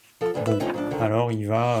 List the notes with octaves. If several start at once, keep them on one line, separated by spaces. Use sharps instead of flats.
F3 A4
D2 G2 D3 E3
B4 E5
D3 F3 A3 C4 C#4 D#4
G#2 F3 D4
G#2 D3 D#3